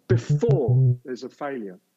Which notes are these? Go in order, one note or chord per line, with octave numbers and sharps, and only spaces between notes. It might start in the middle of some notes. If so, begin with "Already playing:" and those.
A#2
D3
C#3
B2
C3
B2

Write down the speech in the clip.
before there's a failure,